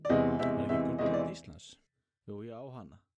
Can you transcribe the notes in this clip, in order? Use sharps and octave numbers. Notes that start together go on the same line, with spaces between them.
D5
E2 C3 E3 G#3 C4 D#5
E2 C3 E3 G#3 C4 E5
E2 C3 E3 G#3 C4 E5
E2 C3 E3 G#3 C4 D#5
D5